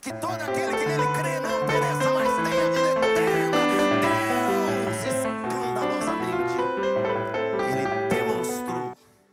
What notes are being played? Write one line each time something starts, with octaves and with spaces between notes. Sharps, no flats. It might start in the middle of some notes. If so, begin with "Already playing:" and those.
A2
A2
C4 G4
A3
A4
D3
B4
D3
C4 B4
A3
C5
D3
A4
B4
D3
C4 C5
A3
B4
E3
C5
E3
C4 C5
A3
A4
E3
G4
E3
B3 D4
G3
D4
A2
E4
A2
B3
G3
A2
A2
C4
A3
B2
B2
C4 D4
A3
E4
B2
F4
B2
C4 B4
G3
C5
A2
A4
B4
A2
C4 A4
G3
G4
A2
G4
A2
B2 A4
B3
B3
B2